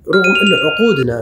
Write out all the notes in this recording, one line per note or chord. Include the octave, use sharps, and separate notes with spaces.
F6
D#7
F7
F7
F7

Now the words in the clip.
رغم انه عقودنا